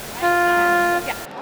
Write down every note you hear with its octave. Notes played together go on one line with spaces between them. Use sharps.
F4